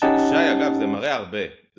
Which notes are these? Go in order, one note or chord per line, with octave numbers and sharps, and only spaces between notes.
C#4 D#4 G4 D#5 F#5 A5